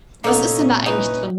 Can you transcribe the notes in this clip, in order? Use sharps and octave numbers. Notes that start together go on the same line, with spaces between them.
A#2 A#3 C#4 D#4 A4
E3 D#4 B4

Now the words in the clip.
was ist denn da eigentlich drin?